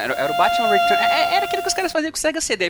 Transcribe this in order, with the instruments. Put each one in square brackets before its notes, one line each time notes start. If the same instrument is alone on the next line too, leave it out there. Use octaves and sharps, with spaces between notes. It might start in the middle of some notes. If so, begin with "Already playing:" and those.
[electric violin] F5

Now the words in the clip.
Era, era o Batman Returns. É- Era aquilo que os caras faziam com o Sega CD.